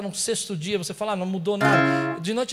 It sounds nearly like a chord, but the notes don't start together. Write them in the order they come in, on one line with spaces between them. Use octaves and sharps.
C#3 F4 C#4 E4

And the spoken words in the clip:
no sexto dia, você fala, ah, não mudou nada. De noite